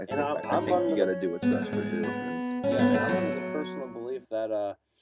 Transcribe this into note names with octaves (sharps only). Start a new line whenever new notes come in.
A4
E4
D#4
C#4
B3
A3
G#3
G#3
B3
C#4
A3
B3
A3
F#3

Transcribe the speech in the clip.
I think, I'm, I, think you got to do what's best for you. And yeah, and I'm under the personal belief that uh,